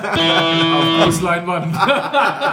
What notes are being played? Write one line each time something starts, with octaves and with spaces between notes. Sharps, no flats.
E4 B4